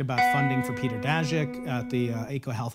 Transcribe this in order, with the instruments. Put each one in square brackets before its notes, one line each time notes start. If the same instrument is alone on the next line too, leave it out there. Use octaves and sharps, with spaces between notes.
[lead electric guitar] B3 B4 [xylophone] F#5